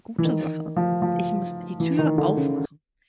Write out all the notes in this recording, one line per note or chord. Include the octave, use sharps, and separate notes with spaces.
E3
D#3
F3
F3
E3
D#3
D3
C#3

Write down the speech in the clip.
gute Sache ich muss die Tür aufmachen.